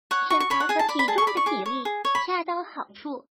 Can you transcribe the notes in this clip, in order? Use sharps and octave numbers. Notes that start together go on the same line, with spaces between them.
C#5 F#5
F#4 C#6
C#6
C#5 B5
F#5
G#4 G#5
A5
D5 B5
B5
G#4 A5
C#6
D5 B5
C#6
G#4 D6
C#5
G#4
C#5
B5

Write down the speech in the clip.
身材和体重的比例恰到好处，